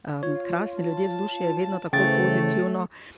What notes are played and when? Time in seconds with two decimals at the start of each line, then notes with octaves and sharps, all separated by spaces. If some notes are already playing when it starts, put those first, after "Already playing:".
0.23 F4 C#5
0.82 A5
1.93 C#3 E3 A3 C5 C#5 G5 A6